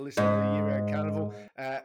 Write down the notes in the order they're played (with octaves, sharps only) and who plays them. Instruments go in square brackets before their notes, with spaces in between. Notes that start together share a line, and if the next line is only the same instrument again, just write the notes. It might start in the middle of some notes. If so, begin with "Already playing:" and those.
[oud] G#2